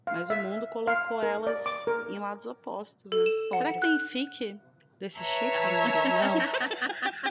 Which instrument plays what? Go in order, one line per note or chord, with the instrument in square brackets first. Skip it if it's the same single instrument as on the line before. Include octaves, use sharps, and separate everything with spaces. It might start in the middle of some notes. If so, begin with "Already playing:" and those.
[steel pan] F5
E5
F5
A#4
D5
D6
A#4
[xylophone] A4
E7
F#5
F#6
[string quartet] B4 C#5 E5 A5 A#5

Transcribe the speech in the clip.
Mas o mundo colocou elas em lados opostos, né? Podre. Será que tem fic desse chip? Ai, meu Deus, não.